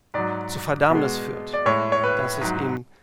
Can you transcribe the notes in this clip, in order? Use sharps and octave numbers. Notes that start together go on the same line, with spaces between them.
G#2 F#3 D5
B2 G#3
D5
A2 G#3 C#5
C#5
B4
G#2 F#3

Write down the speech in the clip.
zu Verdammnis führt, dass es ihm